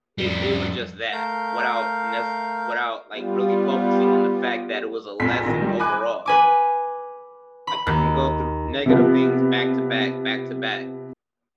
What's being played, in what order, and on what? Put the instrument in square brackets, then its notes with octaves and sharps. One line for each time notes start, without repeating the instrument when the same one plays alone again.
[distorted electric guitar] F2 G3
[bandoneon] A3 A#4 F5 G6
[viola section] G3 B3 F4
[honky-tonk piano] A#1 F2 G#2 B6
A#1 D#3 A#6
G3
G#5 B5 D6 D#6 F#6
[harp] B4 G#5 D6
B5
D#2
[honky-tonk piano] C3 F3 B3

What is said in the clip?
it, it was just that without without like really focusing on the fact that it was a lesson overall. Like I can go through negative things back to back back to back.